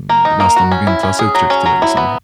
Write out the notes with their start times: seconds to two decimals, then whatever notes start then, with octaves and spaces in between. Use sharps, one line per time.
0.09 A#3
0.25 D#4
0.40 A#3
0.56 F#4
0.72 C#4
0.87 E4
1.03 C#4
1.19 G#4
1.35 F#3
1.50 C#4
1.66 F#3
1.82 E4
1.97 B3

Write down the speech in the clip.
läste om i vintras uttryckte det. Liksom.